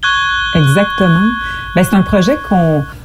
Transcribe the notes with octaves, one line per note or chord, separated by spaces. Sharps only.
C#6 F#6 G#6 G7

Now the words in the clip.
Exactement. Ben, c'est un projet qu'on